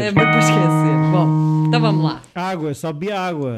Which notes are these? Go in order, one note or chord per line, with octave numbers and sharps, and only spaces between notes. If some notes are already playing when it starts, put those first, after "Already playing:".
D#3 D#5 F#5